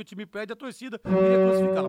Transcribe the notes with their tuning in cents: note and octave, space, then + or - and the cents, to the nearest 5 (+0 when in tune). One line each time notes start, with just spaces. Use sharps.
F#3 +45